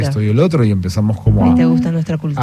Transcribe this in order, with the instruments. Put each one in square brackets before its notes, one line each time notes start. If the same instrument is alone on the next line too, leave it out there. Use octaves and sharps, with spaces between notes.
[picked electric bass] G#1
B3